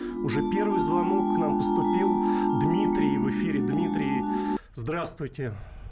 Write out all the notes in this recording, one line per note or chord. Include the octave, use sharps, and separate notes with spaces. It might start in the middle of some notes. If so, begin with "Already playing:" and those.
Already playing: B3 D4 F4
G#3
B3 A5
D4 A5
G#5
F4
G5
G#3
B3 G#5
D4
F4 A#5
A5
G#3 G#5
A5
B3
D4
F4
G#3
A#3
D4
F#4
F#3
G#5
A#3 A5
D4
F#4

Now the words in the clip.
Уже первый звонок к нам поступил. Дмитрий в эфире. Дмитрий, здравствуйте.